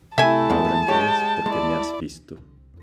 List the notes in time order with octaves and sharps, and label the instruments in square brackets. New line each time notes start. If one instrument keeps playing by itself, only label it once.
[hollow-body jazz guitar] C3 [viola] A3 E4 [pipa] E5 G#5 [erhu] A5
[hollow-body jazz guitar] E2 E3 G#3
[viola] G#3 G5 [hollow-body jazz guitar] G4 C#5
[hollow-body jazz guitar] G#3 [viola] E4 D5